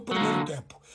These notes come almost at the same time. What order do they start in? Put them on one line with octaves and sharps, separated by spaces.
F#3 A#3 D3